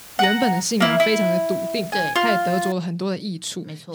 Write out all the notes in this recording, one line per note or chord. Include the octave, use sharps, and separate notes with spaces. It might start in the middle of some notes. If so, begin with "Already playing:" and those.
F#5 A#5
A#3 E4
E4
G#5
F4